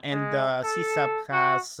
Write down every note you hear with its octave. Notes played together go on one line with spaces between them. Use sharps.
G#3
A4
F#4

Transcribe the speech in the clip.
and uh, SISAP has